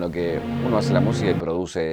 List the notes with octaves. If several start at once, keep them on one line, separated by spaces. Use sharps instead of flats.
F2 C#3 A#3
A2 E3 F3 C4 C#4 F4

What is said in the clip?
lo que uno hace la música y produce